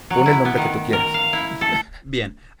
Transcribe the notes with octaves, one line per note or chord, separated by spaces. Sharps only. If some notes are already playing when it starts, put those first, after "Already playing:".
F#3
E4
B3
D#3
A#4
F5
E4
A4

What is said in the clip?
Pone el nombre que tú quieras. Bien,